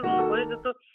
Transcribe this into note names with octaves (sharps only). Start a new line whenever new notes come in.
D#3 A#3 F#4
A4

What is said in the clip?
हुनु पर्यो जस्तो